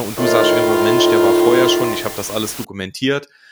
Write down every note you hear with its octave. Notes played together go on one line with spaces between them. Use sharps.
A2 D#3 F4